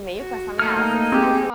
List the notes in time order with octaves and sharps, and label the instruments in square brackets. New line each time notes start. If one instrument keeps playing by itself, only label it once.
[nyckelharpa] F#4
[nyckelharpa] A3 D#5 [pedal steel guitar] A#3 D#4 F6
[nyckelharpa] G#3 [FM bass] C4 [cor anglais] G4